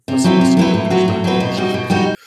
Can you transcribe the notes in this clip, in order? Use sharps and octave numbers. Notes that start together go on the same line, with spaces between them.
C3
F#3 C4 E4 B4
C3
F#3 C4 E4 B4
A2
F#3 C4 F#4 B4
A2
F#3 C4 F#4 B4
B2
G3 D#4 F#4
B2
G3 D#4 F#4